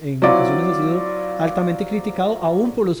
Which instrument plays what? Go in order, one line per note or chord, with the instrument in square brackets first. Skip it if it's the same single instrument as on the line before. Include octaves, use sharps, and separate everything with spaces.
[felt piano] F#3 C4 E4 F4 D5